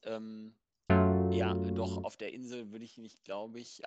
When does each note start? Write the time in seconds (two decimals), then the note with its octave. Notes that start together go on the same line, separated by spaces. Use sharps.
0.90 F#2 F#3 A3 F4